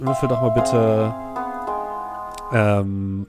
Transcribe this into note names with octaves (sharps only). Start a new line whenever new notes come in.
E5 F5 G5 C6
C4 G#4 C5 F5
B3
G#3 G5